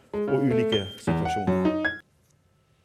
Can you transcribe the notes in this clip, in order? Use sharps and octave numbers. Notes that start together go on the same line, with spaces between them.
G#3
C#3
A3
G7
E2
F#5
F#2
D#4
G#6